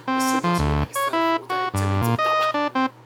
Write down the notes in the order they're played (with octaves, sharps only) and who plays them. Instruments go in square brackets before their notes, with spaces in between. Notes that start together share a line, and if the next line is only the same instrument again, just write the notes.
[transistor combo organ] C4
F3
D2
C#5
E4
F#4
G2
A#2
D#5
D4
C4